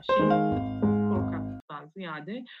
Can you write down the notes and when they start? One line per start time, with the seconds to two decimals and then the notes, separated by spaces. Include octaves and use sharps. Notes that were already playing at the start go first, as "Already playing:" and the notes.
0.09 C5
0.19 D#3 G#3
0.30 F5
0.51 G#1
0.82 G#2 G#3
1.16 G#1